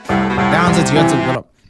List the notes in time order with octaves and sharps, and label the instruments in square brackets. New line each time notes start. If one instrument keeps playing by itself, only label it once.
[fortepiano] C2 [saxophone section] A2
[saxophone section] B2
[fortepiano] C2 [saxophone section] A2
[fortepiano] C2 [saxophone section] C3
[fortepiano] E3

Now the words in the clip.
两人在街上走的了，